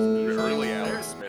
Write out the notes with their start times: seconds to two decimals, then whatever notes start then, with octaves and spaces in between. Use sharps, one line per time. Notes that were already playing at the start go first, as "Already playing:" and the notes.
Already playing: A2
0.38 E3 E5
0.62 F#5
0.85 E2 G#5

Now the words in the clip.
And early Alex Smith.